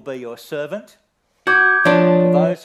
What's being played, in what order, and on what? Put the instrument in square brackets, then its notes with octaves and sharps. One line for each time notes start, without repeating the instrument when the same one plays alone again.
[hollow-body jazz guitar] F#4 [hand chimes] D6 G6 G#6
[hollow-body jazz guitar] F3 D4 [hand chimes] C#5